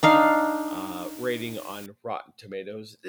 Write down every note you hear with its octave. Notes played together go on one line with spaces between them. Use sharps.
D4 D#4 F5